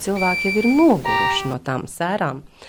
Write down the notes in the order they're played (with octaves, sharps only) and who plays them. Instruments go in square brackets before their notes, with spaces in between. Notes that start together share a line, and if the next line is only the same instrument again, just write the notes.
[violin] D7
[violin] G4 [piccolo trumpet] A#5